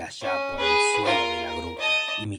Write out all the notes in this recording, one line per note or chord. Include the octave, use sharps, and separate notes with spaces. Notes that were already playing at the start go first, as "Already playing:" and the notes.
C#4
G#4 B4
F4 A#4
A#4
D#5 A5